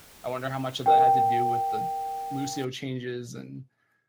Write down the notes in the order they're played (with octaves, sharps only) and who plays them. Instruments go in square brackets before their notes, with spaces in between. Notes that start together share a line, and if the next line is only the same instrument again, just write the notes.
[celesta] A#4 G5